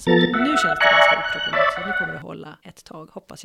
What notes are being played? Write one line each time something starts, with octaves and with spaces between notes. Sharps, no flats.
F3 B3 A4 A#5 A6
E5 F#5
D5 E5 G#5 A#5 C#6 F#6
F#6
C#5 D5 E5 A5 B5
F#5